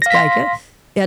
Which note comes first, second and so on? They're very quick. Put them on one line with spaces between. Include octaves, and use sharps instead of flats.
A#6 F5 B6 C6